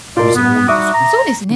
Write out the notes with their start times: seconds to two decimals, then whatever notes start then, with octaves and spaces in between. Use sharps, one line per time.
0.17 B2 F4 A#4 D5 C6
0.35 A2 B3
0.68 G3 D#4 F#4 E5 D6 D#6
0.94 A#5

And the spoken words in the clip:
お店が多いですよね。そうですね。